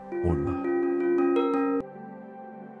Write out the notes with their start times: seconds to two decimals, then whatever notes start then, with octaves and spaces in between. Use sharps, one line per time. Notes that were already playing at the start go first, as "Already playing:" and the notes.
0.12 F4
0.29 C#4
0.47 C#4
0.64 F4
0.83 C#4
1.00 F4
1.18 C#4
1.36 A#4
1.54 C#4